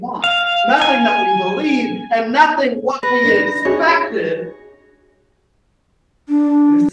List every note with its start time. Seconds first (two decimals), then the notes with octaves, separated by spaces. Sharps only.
0.24 F5
0.82 G#5
3.03 B4 A#6
3.25 D4 D#4
3.65 D#4 F#4 G#4 C#5
6.29 D4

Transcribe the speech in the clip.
want, nothing that we believe, and nothing what we expected is